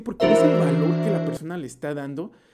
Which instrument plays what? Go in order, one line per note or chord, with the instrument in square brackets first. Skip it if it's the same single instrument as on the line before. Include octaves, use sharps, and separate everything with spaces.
[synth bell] E3 D4 F#4 A#4 C5 E5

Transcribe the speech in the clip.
Porque ves el valor que la persona le está dando